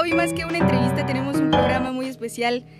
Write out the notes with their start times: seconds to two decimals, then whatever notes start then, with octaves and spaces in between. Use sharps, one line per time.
0.11 E3 C#5 D7
0.60 F#2 C3 G3
1.34 D#3
1.53 F#1 B4 D5 G#5 G7